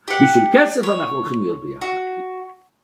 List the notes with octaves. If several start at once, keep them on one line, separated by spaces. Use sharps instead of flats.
G4 F#5
C#5
F#4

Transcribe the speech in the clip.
בשביל כסף אנחנו הולכים להיות ביחד.